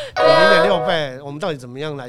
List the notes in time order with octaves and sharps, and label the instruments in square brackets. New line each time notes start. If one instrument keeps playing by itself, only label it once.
[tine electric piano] B4 C#5 D#5 F#5